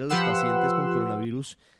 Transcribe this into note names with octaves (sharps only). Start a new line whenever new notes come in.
F3 G4 B4 F#5 C6 E6